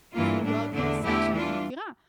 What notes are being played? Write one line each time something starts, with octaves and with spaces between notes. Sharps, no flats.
G2 E3 A#3 F4
A2 G3 D4
E2 D3 A3 D4
E2 D3 A3 E4 G4
E3 G3 D4 F4